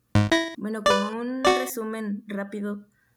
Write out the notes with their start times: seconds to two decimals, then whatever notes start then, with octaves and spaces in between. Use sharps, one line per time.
0.15 G#2
0.31 E4 A#6
0.86 B4 D5
1.45 F#4 D5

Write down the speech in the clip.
bueno, como un resumen rápido